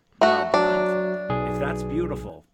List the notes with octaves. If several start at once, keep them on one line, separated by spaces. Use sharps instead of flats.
A3 F#4
F#3 D4
B1 G#4